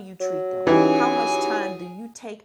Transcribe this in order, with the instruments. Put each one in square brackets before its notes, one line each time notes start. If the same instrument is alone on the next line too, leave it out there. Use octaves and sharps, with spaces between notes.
[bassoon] F#3
[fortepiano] E3 [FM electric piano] C#4 D#4 G4 [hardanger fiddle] G#4 G#5